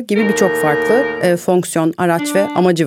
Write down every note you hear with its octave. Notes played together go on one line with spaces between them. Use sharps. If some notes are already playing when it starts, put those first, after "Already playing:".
D#2 A2 A#3 A#4
D4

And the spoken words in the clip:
gibi birçok farklı e, fonksiyon, araç ve amacı